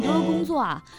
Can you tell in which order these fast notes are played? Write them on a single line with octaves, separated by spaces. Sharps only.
A2 F#3 E3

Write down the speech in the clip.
丢了工作啊，